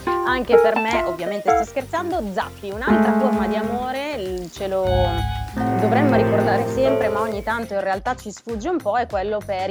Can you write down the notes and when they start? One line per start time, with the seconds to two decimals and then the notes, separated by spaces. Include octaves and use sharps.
0.07 F4 G4
0.52 A4 A#4 G#5
0.76 A5
0.93 F4 E5
1.26 D#5
1.47 E4 A4 F5 F#5
2.87 G#3 A3
4.85 G#1 C#2 G#2 F#5 G#5
5.57 A2 C3 F3 A3 C4 F#5
6.12 A#4 C5 G5
6.85 A4 C5 C#5 E5